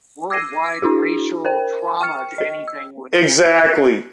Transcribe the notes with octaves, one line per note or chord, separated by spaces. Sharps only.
D6 E6 G#6 A#6 C7 D#7
D4 E4 F#4 G#4
A#4 C5 G5
G5 C#6 F6 C#7
D#5
E6